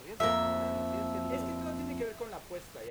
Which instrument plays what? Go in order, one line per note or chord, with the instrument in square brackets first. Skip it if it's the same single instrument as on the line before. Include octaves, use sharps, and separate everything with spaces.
[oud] F2 A#3 [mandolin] E5